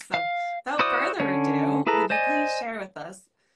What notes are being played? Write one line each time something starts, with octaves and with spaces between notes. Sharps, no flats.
F5
E4 F#4 C5 D5 D#6
D3 C#4 C#5
E4 G#4 A4 B4 A#5
C5 D5 D#5 G#5